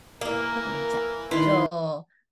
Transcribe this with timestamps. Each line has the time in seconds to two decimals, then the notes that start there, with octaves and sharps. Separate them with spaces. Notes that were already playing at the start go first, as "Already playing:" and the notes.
0.21 E3 A#3 A#4
1.31 D#3 E4 B4 C6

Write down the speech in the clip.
怎么讲，就